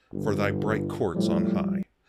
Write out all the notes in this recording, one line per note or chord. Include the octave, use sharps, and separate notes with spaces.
G1
A2 F3 G3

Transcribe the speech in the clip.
for thy bright courts on high.